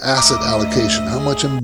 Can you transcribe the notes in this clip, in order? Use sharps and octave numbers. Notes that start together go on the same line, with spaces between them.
D2 D#5 E5 A#5 D6
G#4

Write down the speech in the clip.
asset allocation? How much in